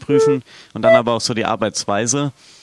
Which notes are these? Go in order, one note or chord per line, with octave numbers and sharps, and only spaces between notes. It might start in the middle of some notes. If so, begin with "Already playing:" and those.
A4
E5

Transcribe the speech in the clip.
prüfen und dann aber auch so die Arbeitsweise.